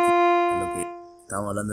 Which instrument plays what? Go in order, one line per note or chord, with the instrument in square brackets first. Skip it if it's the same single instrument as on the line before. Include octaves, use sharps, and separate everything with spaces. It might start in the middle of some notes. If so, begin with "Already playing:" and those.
Already playing: [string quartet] F4